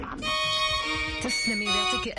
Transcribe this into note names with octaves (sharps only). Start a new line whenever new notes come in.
D#5 C#6
D#4 A#4
C#7
F#4 D#6